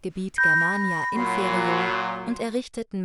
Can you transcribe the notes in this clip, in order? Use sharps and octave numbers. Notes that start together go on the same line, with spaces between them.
B5 G6 A#6
A#2 F#3 C6